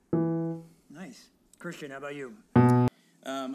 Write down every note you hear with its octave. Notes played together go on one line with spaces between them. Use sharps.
E3
B2